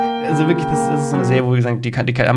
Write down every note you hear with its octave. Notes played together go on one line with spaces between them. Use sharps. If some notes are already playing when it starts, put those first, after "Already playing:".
Already playing: A#3 G5
C#3
A#3
F#3